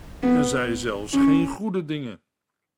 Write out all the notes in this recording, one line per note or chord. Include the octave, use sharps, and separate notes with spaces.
B3
C#4